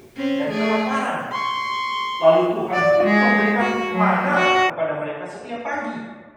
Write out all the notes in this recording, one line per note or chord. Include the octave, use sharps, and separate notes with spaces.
C4 C#4 C5
A3 G#4 D5
C6 C#6
D5
G#3
F#4
F#3
F#4